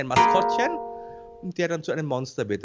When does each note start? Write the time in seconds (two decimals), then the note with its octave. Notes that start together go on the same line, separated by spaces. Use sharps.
0.16 A#3 F#4 G#4 B4 F5 G5